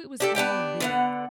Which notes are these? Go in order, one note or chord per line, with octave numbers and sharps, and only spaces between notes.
D4 G4 A4
B3 D4 G4 G5
D3 B3 F#5